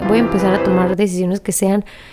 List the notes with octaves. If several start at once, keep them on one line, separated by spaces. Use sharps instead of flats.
E2 C3 E3 F4
G4
B4
B4
E2 C3 E3 G3 C5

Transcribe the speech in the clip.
Voy a empezar a tomar decisiones que sean